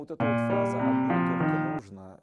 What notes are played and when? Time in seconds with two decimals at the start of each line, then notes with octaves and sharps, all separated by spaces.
0.20 A#2
0.50 G3
0.79 C3
1.10 F3
1.40 D#3